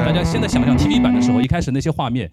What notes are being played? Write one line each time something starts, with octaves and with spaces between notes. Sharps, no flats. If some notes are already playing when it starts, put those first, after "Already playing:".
Already playing: E3
F#1
E2 B2
E1 B3
B3
E2 D3
D4
B1 B3
A2